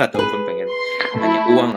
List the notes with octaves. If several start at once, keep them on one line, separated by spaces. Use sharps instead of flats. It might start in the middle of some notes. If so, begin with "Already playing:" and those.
G#4 B4
C6
A3 E4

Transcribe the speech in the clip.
ataupun pengen hanya uang